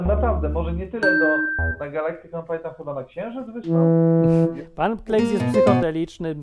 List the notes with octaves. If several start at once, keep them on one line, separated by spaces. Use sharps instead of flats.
D2
D#4 G6
E2
E3
A#3
B2
C5
B2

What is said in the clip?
naprawdę, może nie tyle do na galaktykę, pamiętam chyba na Księżyc wysłał? Pan Kleks jest psychodeliczny